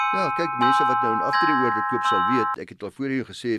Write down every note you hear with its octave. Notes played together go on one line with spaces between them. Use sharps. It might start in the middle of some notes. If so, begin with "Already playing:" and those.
Already playing: G#5 C6 E6 G6 C#7 D#7
G#5 C6 E6 G6
G#5 C6 E6 G6 G#6 A#6
G#5 C6 E6 G6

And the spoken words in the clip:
Ja, kyk mense wat nou 'n aftreeoorde koop sal weet, ek het al voorheen gesê